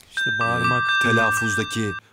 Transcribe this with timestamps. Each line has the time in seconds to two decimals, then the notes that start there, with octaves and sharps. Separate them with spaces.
0.17 G6
0.41 D6
0.64 D6
0.89 G6
1.13 G6
1.37 D6
1.60 G6